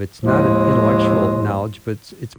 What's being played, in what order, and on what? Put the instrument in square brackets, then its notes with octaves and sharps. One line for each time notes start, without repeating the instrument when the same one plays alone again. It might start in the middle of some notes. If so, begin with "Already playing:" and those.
[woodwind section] D#2 A2 F3 G#3